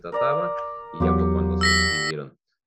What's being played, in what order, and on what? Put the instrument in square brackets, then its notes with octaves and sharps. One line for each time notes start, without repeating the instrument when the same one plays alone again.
[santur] A#4 D5 A#5
[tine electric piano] E2 F#3 [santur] F4 G4 F#5
[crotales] E6 A#6 B6